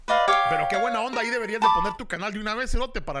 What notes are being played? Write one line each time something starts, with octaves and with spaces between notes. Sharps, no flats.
B4 D5 D#5 F5
G4 C#5 F5 D6
C#5 F5
A#4
A5 B5 D6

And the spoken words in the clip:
Pero qué buena onda, ahí deberías de poner tu canal de una vez, Cerote, para